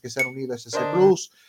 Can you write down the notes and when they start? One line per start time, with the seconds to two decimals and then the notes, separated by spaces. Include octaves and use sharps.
0.19 C#7
0.73 D3 D4 A#4 C5 D#5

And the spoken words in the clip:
que se han unido SS Plus,